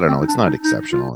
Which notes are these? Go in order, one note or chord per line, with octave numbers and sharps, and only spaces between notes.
C4
D#4
D4
D#4
D#4
F4